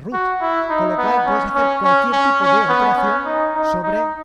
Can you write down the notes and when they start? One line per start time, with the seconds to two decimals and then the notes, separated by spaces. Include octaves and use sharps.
0.13 F#4
0.41 E4
0.70 D#4
0.98 B3
1.26 C#4
1.55 C#4
1.84 C#4
2.12 C#4
2.41 C#4
2.68 B3
2.97 C#4
3.25 D#4
3.55 D#4
3.83 D#4